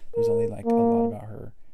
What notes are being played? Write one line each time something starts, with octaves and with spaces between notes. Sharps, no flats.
A#4
A#3